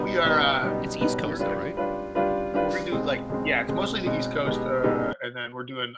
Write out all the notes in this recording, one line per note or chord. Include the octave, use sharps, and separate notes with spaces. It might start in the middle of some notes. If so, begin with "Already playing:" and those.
Already playing: B2 G3 B3 D#4 B4
B2 G3 B3 D#4 B4
B2 G3 B3 D#4 B4
B2 G3 B3 D#4 B4
G3 D4 F4 B4
G3 D4 F4 B4
G3 D4 F4 B4
G3 D4 F4 B4
B2 G#3 C4
B2 G#3 C4
B2 G#3 C4
B2 G#3 C4
B2 G#3 B3 D#4 G4
B2 G#3 B3 D#4 G4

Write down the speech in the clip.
We are. uh It's East Coast though, right? We're gonna do like yeah, it's mostly the East Coast, uh, and then we're doing